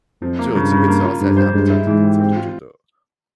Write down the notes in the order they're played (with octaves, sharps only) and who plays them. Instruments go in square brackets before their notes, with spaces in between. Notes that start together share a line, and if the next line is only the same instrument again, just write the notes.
[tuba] F2 [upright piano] F3
[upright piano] A#3
[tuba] G2 [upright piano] C#3
[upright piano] C#3
A#3
F4
[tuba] G2 [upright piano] F3
[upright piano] C5
[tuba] G2 [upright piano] G#3
[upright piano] E4
[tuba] G#2 [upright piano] E3
[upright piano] G4
C4
F4